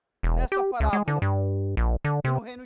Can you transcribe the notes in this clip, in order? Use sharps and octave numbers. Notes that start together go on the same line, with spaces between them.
E1
G4
C#2
G#3
D3
G2
A#1
D3
C3